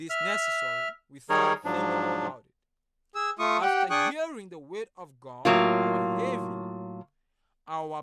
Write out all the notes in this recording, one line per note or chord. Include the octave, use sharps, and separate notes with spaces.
E5 F6
D#3 G3 D#4 G#4 A#4 C#5
G#2 F3 F#3 D4
G#4 E6
A3 F4 C#6 D#6
G4 F#5 G5
D4 G#4 G5 C#6 D#6 F#6
A2 F#3 A#3 F4